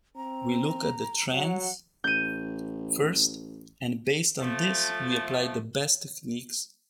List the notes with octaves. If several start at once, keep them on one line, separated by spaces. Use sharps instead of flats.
C4 A#5
F#3 F#5
A1 G6 D#7
F3 A3